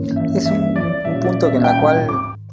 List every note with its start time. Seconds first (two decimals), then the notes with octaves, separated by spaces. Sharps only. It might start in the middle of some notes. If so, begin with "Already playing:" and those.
Already playing: G2 E3 A#3 C#4
0.16 E5
0.46 E5
0.76 D5
1.05 A#2 G3 C#4 F4 E5
1.25 D5
1.45 E5
1.64 G5
1.79 G5
2.09 D6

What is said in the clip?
es un, punto que en la cual